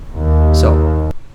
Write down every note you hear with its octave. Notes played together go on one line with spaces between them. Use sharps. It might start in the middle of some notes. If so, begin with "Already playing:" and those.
D#2